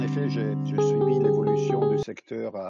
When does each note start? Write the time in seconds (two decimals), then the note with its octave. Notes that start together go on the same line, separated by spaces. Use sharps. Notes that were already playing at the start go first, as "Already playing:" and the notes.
Already playing: D3 G3 C4
0.78 G#4
1.01 G4
1.24 G#4
1.47 G#4
1.70 G4
1.82 G#4